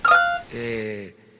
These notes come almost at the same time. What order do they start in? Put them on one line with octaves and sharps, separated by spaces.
F6 D#6 F5 F#6